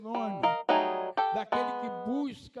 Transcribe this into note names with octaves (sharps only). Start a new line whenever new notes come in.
G3
A#4 D#5 F5
F#3 G3 A3 D#4 G#4
G4 A4 G5
G#3 B3